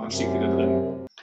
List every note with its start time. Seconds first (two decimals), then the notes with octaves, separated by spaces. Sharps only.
0.05 F#2 C3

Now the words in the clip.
Anstieg wieder drin. Ne?